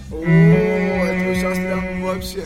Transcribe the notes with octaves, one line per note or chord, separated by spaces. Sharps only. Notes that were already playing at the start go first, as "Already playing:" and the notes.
E3
F#3